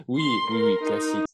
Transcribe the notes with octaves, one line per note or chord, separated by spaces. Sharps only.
C6
A#4
D#4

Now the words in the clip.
Oui, oui, oui, classique.